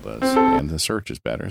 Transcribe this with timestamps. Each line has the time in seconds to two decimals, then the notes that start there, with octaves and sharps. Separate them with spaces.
0.22 C4
0.36 A4